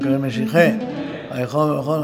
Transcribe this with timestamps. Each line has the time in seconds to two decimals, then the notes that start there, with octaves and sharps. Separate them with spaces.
0.01 C#4
0.34 A3
0.57 G#3
0.65 A3
0.81 B3
0.89 D4
0.96 C#4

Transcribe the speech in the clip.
קרים משיחי. ויכול ובכל